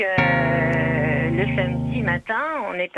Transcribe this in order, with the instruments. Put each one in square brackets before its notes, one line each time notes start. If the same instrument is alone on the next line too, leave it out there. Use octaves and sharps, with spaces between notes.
[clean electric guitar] D#2 C3 A#4 C#5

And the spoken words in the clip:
le samedi matin, on est